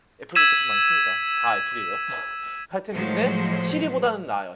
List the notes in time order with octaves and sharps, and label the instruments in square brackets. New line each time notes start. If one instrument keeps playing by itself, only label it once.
[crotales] E6 G#6 B6 D#7 E7
[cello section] A2 F3 F#3 G#3 C5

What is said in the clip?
애플 제품 많이 씁니다. 다 애플이에요. 하여튼 근데 시리보다는 나아요.